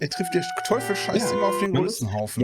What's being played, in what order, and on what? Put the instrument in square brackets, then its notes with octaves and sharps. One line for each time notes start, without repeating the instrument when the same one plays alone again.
[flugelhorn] F#5
[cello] A#2 G4
[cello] G3 F4 [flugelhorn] B4